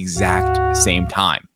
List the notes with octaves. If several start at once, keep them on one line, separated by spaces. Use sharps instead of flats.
D2 G#2 F#4 F5